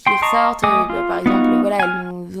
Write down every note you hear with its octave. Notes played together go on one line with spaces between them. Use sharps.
G5 C6
D#5 A5 A#5 C6 C#6
A3 D#5 G#5 D6 D#6
F4
B3 D#4 F4 F#4
G#5 F6